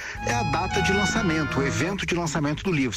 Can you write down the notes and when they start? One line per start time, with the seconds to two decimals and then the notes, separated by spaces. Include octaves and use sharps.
0.16 C#2 A2 G#5
0.70 E2 A3 F#5
1.11 E2 F3 F4
1.47 E3 D#4